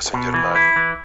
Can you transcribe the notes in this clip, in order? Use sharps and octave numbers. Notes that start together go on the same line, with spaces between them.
B2
E3
E4
E3